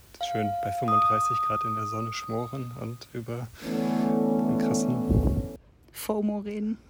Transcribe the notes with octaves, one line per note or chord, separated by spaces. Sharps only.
F5
D#6
D3 E3 A3 B3 C#4